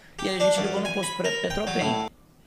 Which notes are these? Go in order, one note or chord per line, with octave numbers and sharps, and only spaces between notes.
G4
D4
F#2
G#5
B5
A#4
G5
F#3
A2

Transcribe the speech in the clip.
e aí a gente ligou no posto Petropen.